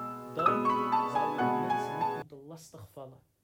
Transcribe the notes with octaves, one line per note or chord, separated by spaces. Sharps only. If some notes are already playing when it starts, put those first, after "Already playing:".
Already playing: B2 G#3 B3 E6
E6
B2 G#3 B3 D#6
C#6
B5
A5
G#5
B2 G#3 B3 F#5
G#5
A5